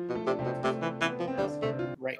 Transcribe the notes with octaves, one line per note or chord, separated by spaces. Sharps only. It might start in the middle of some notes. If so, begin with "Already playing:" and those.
Already playing: F3 F4
B2
A3 A4
C3
D4
C3 C4
B2
C3 A3
E3
E3 B3
F3
C4
D3 G3 D4
C3 A3 C4
F4